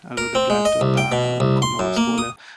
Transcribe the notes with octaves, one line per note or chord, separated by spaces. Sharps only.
A#4
C4
G#3
D#5
C2
G5
B2
C2
C6
F#2
A#3
D#6